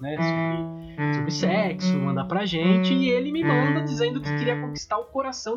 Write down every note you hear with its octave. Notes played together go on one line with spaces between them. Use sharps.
E3
D3
F#3
F#3
F#3
D3
D3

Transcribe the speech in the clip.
né, sobre, sobre sexo, mandar pra gente, e ele me manda dizendo que queria conquistar o coração